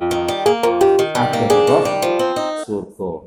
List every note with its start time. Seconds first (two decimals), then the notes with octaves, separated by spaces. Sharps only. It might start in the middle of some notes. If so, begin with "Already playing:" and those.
Already playing: F2
0.11 D#3
0.28 G3
0.46 A#3 G#4
0.63 F2 A#4
0.81 D#3 G4
0.99 D#3
1.15 G3
1.33 A#3
1.50 D4 G#4
1.67 D#3
1.85 G3
2.02 F3
2.19 C4
2.36 D#4